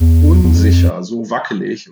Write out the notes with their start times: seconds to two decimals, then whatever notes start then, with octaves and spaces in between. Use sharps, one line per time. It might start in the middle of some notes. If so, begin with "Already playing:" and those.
Already playing: E2
0.44 E2
0.55 F2